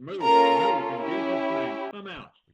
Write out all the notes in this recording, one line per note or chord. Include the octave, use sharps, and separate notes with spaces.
A#3 C#4 F4 A4 A#4 A#5
C#4 E4 G4